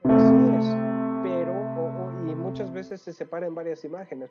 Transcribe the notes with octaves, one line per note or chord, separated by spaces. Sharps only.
C3 A3